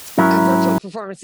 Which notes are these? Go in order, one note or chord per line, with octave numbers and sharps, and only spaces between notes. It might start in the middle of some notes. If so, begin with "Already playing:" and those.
G#2 F#3 C#4 E4 A#4